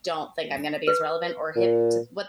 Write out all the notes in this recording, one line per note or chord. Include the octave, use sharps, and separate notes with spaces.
B4
A#2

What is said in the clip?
don't think I'm going to be as relevant or hip to what